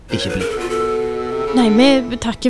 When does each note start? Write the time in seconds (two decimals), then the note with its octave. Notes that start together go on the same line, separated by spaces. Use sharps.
0.09 A#2 C5
0.19 C#5
0.25 D3 B4
0.39 C#3 A#4
0.50 A4
0.55 B2 F4
0.70 A4
1.31 C3
1.46 C#3
1.62 D3
1.76 E3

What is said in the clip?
ikke bli. Nei, vi takker